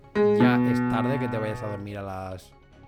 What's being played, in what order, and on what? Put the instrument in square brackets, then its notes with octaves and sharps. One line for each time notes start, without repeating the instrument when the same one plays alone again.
[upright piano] G#3
B2